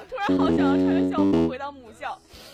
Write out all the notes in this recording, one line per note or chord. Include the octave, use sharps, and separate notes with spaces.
F#2
F#2
E2
F#2
G2
E2